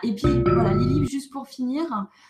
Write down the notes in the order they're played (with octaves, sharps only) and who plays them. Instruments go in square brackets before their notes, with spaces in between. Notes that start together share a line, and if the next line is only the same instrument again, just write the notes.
[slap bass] C2 B2 A3 [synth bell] F4
[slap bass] G1 A#2 F#3 [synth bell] F4 F#4 E6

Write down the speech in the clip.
Et puis, voilà, Lily, juste pour finir,